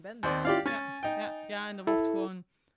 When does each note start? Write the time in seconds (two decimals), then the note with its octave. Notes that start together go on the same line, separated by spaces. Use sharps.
0.23 D#2 C4 D5
0.45 C#4 E4 F4 G4 D5 F5
0.66 C#4 G#5 A6
1.03 D#4 G5
1.87 E4 A4